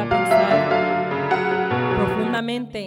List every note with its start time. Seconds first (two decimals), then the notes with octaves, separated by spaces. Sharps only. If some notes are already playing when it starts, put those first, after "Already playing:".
Already playing: A#2
0.11 F#3 F5
0.31 F#3 E5
0.51 D3 E5
0.71 F#3 F5
0.90 F#3
1.11 C#3
1.31 F#3 F#5
1.51 F#3
1.71 B2
1.91 F#3
2.11 F#3